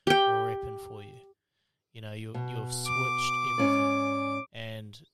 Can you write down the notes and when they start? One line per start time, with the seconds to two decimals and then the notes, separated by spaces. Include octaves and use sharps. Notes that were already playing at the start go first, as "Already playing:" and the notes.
0.07 G4 G5
2.34 B2
2.87 D6
3.58 G#2 C#4 D5